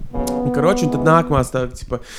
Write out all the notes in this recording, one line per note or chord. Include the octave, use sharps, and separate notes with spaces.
D#2 C#3 F#3 B3
G#2 E3 G#3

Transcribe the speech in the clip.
Un, karoči, un tad nākamās, tā, cipa,